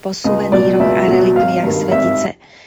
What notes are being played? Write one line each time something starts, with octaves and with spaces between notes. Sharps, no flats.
C#2 D#5
B2 F#3 D5
C#2 E5
B2 F#3
G#1 F5
G2 D#3
G#1 E5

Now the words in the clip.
po suveníroch a relikviách svetice.